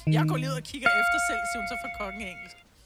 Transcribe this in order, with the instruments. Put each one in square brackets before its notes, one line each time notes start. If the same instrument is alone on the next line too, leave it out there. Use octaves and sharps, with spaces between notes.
[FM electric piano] D#3
[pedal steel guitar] F5 [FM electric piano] C#7